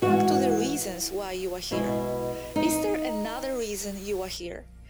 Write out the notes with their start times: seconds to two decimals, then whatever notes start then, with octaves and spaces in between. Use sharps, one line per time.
0.02 G#2 E3 G#3 F#4
1.71 B2 G#3 E4
2.56 D#4